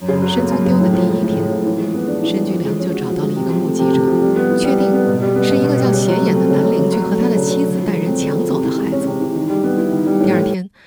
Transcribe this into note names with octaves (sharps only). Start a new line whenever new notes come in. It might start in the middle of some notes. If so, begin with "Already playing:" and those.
Already playing: F#2
C#3
F#3
A#3
F#2
C#3
A2
F3
G#3
A2
A2
F3
E3
G#3
B3
D4
E3
G#3
F3
G#3
C#4
F#4
F3
G#3
C3
F3
A3
C3
C3
F3
G3
B3
E4
G3
G3
B3
B2
G3
B3
B2
B2
G3
C#3
F#3
A3
C4
C#3
F#3
C#3
F#3
A3
D4
C#3
F#3
D3
F3
G#3
C4
D3
F3
C3
E3
G#3
C#4
C3
E3
D#3
G3
B3
E4
D#3
G3
A2
E3